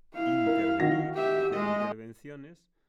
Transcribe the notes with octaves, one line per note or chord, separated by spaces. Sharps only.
E4 F5
A#4
D#3 F#4 A#6
G4 E5
G#3 D#5